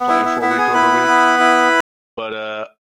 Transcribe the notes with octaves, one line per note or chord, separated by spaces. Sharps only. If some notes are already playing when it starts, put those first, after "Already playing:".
Already playing: B3
E4 E5
E4 E5
B3 E4 E5
F#5
G#4 G#5
E4 B4 B5
B3
E4